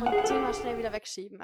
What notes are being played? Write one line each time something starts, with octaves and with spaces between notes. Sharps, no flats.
F#5
G#4
F#5
A4
G4